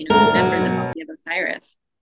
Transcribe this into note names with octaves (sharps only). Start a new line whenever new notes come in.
D2 A#4
F#3
B2